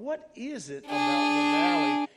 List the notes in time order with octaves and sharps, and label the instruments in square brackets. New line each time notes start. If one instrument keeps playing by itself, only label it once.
[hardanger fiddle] D4 G#4